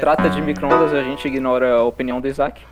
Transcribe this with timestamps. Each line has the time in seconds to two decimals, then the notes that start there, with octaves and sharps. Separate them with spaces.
0.18 F#2
0.69 E4 F#4 B4 A5 D#6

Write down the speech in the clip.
trata de micro-ondas, a gente ignora a opinião do Isaac.